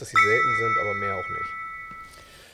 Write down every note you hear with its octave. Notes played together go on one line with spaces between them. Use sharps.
E6 B6 C#7